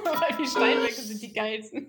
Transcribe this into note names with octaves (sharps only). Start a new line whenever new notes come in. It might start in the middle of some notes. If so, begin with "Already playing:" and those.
B5 E6
C4 G#4 A#4 B5